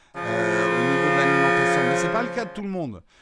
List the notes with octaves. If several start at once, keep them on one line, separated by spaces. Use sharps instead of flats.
C#3 F3